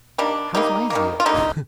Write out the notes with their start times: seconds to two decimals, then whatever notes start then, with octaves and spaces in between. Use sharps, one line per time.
0.18 D#3 G3 A#3 D4
0.55 C3 D#3 G3 A#3 D#4
0.90 D#3 G3 A#3
1.20 F4
1.26 D3 G3 A#3 D#4